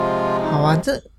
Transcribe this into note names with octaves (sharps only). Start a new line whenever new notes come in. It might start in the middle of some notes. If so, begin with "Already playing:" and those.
Already playing: C3 F3 G#3 F4
D#4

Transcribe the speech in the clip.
好啊，这。